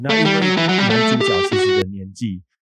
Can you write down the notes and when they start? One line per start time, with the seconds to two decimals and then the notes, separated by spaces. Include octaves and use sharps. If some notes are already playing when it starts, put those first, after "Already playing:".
0.10 A3
0.25 G3
0.42 F#3
0.57 E3
0.69 F#3
0.78 G3
0.90 A3
1.21 G4
1.53 F#4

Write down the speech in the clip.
那因为男主角其实的年纪